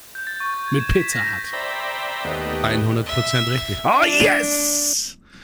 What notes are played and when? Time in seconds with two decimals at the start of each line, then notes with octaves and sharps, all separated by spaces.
0.15 G6
0.27 A6
0.40 C#6
0.54 G6
0.68 G#6
0.80 E7
0.95 B6
1.13 A#6
1.26 G6
1.53 C5 D5 E5 G5 A#5 B5
2.25 D#2 A3 B3 G4 D#5 F#5
3.06 E5
3.92 D4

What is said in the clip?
mit Pizza Hut. 100% richtig. Oh, yes!